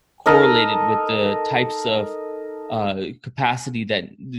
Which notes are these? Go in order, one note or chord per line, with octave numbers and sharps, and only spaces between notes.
D#4 A4 A#4 D#5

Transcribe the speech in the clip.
correlated with the types of uh, capacity that